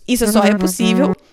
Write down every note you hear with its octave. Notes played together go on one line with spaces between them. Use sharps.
G#3
A3
G#3
F#3
F#3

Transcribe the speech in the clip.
Isso só é possível